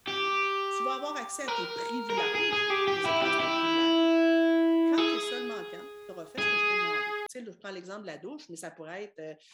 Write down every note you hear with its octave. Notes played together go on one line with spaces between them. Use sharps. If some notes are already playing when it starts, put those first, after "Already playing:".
G4
A#4
A#4
G#4
G#4
G#4
G4
G4
E4
G4
E4
G#4
G#4